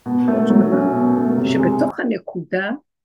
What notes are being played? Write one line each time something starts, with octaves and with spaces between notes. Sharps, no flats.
B2
A3
F#3
C#4
B2
A3
C3
G#3